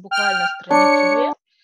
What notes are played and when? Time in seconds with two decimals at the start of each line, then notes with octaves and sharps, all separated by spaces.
0.11 G5 F6
0.71 D4 C#5 C#7